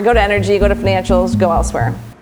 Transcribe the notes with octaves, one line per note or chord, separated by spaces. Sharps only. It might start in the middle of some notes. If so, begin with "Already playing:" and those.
A#1
G#2
A#1 A#3
G#2
A#1 A#3
G#2 G#3
A#1
A#2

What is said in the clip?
Go to energy, go to financials, go elsewhere.